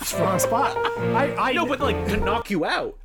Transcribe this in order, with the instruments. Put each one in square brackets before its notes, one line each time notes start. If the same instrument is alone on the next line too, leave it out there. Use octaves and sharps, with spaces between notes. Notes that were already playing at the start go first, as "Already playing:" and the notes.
[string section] A2 G3 C4 E4 [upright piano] D5
[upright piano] C5
A#4
A#4
[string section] A#2 F3 A#3 [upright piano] A#4
[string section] E2 D3 F3 [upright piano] A4
[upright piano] A#4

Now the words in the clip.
wrong spot. I I, no, but like to knock you out.